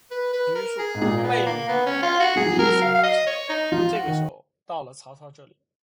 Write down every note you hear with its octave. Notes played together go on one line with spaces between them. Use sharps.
B4
B4
A#4
G#4
G#2
A#2 G#4
A#3
B3
A#3
B3
C#4
F4
F#4
F#3 G#4
F3
F#3 A#4
F5
F5
D#5
C#5
D#4
F3 F4
F#4
D#3